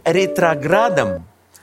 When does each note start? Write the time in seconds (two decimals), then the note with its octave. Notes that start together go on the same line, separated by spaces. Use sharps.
0.16 D4 A4 D5
0.73 C#5